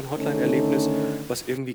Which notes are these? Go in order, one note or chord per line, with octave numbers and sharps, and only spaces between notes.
D3 D#3 A3 C#4 D#4 A4